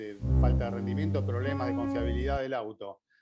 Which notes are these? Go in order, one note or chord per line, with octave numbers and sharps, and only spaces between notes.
C2
G2
C#4
C#2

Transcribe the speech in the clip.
falta de rendimiento, problemas de confiabilidad del auto.